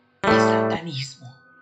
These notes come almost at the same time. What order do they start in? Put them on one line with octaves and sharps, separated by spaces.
G3 A3 A2